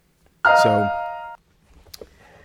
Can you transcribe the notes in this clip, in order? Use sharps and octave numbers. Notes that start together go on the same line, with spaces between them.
D#5 F5 A#5 F6